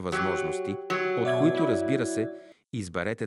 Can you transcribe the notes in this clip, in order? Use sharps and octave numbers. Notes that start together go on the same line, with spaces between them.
F#3 G4
F#3
B2 D5 E5 G#6
E4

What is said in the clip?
възможности, от които, разбира се, изберете